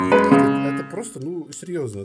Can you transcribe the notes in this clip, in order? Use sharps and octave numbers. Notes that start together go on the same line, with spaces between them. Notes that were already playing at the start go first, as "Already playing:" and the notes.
Already playing: F#2
G#3 B4
C#3